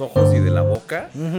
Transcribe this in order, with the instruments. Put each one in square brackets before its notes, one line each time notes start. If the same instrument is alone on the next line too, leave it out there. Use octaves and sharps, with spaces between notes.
[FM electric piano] G2 D3 A3 D4 C5